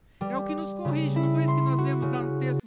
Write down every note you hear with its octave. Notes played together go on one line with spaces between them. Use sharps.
G3
C#3
E4
C6
F#4
C#3